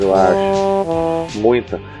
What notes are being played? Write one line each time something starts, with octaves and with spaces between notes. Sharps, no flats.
G3
E3